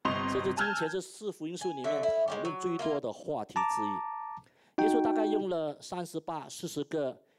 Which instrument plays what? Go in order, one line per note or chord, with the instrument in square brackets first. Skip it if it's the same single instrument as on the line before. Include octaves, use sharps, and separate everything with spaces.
[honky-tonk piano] G1 C3 D#5 C6 C#6 F7
G#5 A5 E6 F6 G6 G#6
[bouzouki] G#5
D3 F#3 E5
E4
G#3 C#4 G4
F#3
A#3 E4 F4
[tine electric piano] A5 A#5 D6
D#4 F#4 G5